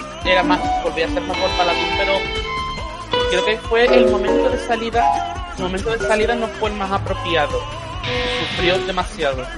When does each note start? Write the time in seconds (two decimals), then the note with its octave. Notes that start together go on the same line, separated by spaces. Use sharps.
0.25 E4
0.43 D4
0.56 F#5
1.02 D4
1.34 E4 G4 A4
2.45 C6
3.13 B4
3.87 B3 F#4 G4 C5 D#5 E5
4.27 D4 A#4 C#5 A#5
4.99 F5 G5 G#5 B5
6.00 G4 D#5
6.92 G#2
7.14 C#5 C6
8.04 C3 A#3 B3
8.58 F#4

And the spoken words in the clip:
era más, volvía a ser Gol Paladín, pero creo que fue el momento de salida, el momento de salida no fue el más apropiado. Sufrió demasiado.